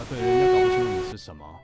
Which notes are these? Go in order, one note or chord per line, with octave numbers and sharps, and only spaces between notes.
F#4